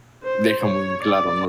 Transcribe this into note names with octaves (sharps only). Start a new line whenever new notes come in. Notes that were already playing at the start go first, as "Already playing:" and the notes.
C5
C#5
D5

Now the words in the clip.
deja muy claro ¿no?